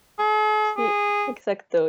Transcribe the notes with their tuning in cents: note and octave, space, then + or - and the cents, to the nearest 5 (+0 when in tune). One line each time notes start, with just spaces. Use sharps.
G#4 +45
G#4 -15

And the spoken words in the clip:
Sí, exacto.